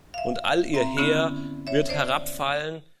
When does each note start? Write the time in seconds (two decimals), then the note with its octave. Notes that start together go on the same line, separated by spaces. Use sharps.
0.14 E5 F5
0.74 C4 E5 A#5
0.97 D3 B3 C#4 E4
1.67 C#5 E5
1.89 C5 D5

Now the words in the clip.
und all ihr Heer wird herabfallen,